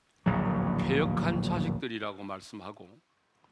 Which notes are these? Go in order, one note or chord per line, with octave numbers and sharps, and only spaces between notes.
D1 A#1 D#2 F#3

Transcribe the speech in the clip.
폐역한 자식들이라고 말씀하고